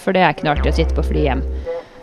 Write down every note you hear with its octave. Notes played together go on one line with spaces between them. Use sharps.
C2